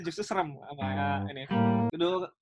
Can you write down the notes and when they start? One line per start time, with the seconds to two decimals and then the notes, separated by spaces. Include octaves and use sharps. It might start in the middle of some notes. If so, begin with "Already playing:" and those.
0.81 G2
1.51 A2 G3 A#3